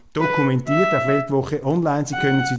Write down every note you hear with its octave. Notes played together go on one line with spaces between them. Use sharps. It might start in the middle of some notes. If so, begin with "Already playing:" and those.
B4
E5
F#5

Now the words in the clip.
dokumentiert auf Weltwoche Online. Sie können sie